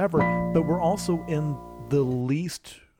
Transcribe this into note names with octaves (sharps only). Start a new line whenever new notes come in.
A#1 D5 F5 B5 B6